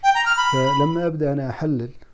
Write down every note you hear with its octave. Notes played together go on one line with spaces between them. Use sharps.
G5
A#5
F6
B5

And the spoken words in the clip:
فلما أبدأ أنا أحلل